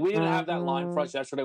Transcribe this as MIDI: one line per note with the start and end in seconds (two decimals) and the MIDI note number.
0.14 0.40 52
0.51 1.04 53